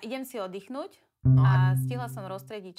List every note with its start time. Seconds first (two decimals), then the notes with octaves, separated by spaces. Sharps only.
1.25 C3